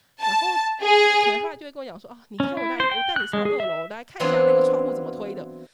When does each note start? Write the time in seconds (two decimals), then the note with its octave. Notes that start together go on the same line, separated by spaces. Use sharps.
0.21 A5
0.82 G#4
2.40 C#4
2.57 E4
2.80 C5
2.91 G5
3.16 F#6
3.33 G#3
3.45 G#4
3.60 E5
4.20 E3 F#3 B3 C4 D4 F4